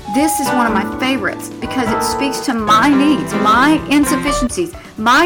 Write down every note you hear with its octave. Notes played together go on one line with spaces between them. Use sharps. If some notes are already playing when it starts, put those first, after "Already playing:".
G#5
B3 D4 F4 G4 B4
A2
D#3 B4
A#3 D#4 E4 A4 B4
G#2 E3 C#5
E3 G3 C4
E3 G3 G#3 C4
F3 C4
D#1 D5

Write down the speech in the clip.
This is one of my favorites because it speaks to my needs, my insufficiencies, my